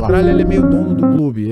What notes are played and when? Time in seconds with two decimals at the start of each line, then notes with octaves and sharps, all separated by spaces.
0.09 F#2 F3 F#4
0.23 F4
0.31 C#4
0.36 D#4
0.50 C#4
0.57 C4
0.63 C#4
0.77 D#4
0.90 A2 F#3 C4
1.03 C4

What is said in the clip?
Petralha ele é meio dono do clube.